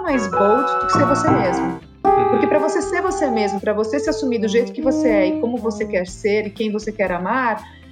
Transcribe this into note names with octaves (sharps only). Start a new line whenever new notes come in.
F#2 B2 C#5
F#3 F#4 B4 G#5 E6
A#1 C#6
C2 G4
G4 G#4
A4
G3
D#4
G#3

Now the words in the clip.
mais bold do que ser você mesmo. Uhum. Porque para você ser você mesmo, para você se assumir do jeito que você é e como você quer ser e quem você quer amar,